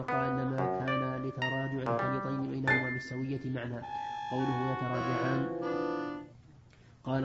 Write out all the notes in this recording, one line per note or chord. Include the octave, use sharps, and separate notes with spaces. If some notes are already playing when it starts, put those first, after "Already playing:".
B3
F#2
D5
A#5
A#2
G3
A6 C7
G#5 A5
F#4
E3 F3 E4 F4 C#5
B3 D4